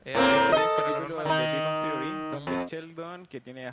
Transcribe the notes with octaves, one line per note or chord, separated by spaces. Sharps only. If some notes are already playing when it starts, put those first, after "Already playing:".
A2 A#3 C4
A4 D#5
D#3 D#4
F2